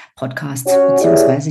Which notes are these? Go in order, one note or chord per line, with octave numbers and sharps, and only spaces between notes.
C#4 F#4 C#5
B3 E4 G4 G#4 C#5 D5